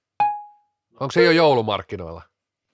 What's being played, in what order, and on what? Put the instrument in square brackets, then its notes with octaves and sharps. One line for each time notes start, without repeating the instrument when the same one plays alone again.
[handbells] G#5
A#4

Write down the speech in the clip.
Onko se jo joulumarkkinoilla?